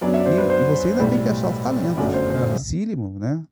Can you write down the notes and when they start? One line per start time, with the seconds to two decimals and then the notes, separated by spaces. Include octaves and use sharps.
0.01 F#2 F#3 B3 D4 D5
0.14 E5
0.20 D5
0.26 C5
0.38 B4
0.50 C5
0.99 B1 A2 G3
1.97 G1 F#2 F#3 A3 D5
2.14 C5
2.30 C5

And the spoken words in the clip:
E, e, você ainda tem que achar os talentos, que é uhum. dificílimo, né?